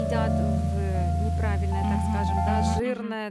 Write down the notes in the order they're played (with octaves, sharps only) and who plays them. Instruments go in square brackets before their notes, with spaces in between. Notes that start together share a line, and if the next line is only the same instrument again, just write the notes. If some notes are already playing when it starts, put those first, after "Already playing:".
Already playing: [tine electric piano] E2 D3 F3 A3 C#5 D5 E5
E2 D3 F3 A3 F5
E2 C#3 E3 G3
E2 C#3 E3 G3 F5
E2 C#3 F3
A5
E2 C#3 F3 G5
E2 E3 G3 A5
G5
F5
G5
E3 G3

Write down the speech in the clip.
едят в неправильная, так mm-hmm. скажем, да, mm-hmm. жирная,